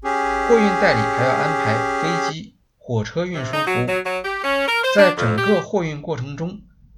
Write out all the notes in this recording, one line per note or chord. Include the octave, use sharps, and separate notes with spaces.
C#4 G4 G#4
C3
D#4
F#3
F#3
F#3
G4
C#4
A#4
C5
D4
F2
G4